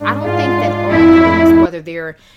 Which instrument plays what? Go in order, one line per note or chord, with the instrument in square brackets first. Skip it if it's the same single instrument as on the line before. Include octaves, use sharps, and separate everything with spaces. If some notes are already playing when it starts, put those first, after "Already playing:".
Already playing: [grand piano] G#2 D4
[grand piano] G#2 [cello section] F4
[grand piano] D4
[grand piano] F2 [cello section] E4
[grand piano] A3